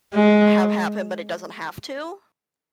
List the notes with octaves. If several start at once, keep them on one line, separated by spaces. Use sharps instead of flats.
G#3